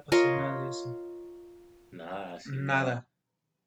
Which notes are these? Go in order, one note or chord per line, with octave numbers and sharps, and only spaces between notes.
F4 A#4 C#5 D#5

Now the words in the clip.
pasó nada de eso. Nada. Nada.